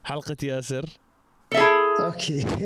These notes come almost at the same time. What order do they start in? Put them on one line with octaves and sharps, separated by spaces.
A4 E5 G#4 E4